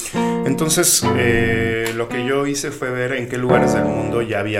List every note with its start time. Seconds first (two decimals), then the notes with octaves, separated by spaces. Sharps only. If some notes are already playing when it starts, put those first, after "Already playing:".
0.14 F3 A#3 A#4
1.02 G2 B2 F4 G4 A4 B5
2.11 B3
3.49 D2 F#3 D4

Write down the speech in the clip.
Entonces eh, lo que yo hice fue ver en qué lugares del mundo ya había